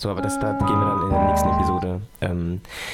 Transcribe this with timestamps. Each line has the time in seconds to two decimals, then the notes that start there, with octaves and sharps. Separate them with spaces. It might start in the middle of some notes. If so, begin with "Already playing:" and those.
0.16 C#4
0.60 G2 A#2 D#3 B5 D#6
1.11 D#2 G#3 A#3 D5 G5 B5
1.45 C6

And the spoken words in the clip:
So, aber das, da gehen wir dann in der nächsten Episode ähm,